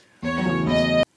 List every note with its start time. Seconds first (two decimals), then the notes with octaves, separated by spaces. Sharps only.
0.23 E2 C#5
0.46 C#3 F#3 A3 C#4
0.67 E2 D#5